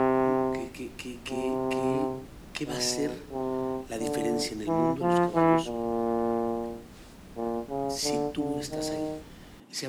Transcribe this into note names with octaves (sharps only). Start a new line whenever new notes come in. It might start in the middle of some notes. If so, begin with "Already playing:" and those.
Already playing: C3
C3
B2
C3
D3
E3
F3
E3
A#2
A#2
C#3
D3
D3
D#3